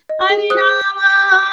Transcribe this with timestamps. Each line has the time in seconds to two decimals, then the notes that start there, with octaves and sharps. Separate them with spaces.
0.09 D#5
0.30 G#4
0.50 C5 D#6 F#6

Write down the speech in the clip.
हरे रामा